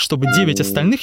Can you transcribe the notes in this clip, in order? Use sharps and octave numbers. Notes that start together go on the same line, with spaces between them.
G2 F5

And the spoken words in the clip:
чтобы 9 остальных